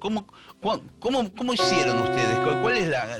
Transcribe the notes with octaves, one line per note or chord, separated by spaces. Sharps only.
C3 F4 F#4 C#5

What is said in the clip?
¿Cómo, cómo, ¿Cómo hicieron ustedes? ¿Cuál es la,